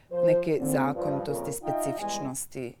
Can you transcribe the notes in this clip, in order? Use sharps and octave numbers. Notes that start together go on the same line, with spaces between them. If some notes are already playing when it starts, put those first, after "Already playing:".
F3 C5
A#2 D3 A#3 C4
G2 F3
F2 A#2 C#3 A#4
D#4 F4 D#5 E5 G5
E2 G3 G#3 G#5